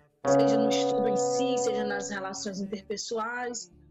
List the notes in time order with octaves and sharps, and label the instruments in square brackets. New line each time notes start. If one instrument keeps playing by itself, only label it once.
[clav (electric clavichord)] C#3 [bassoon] B3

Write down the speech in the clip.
Seja no estudo em si, seja nas relações interpessoais.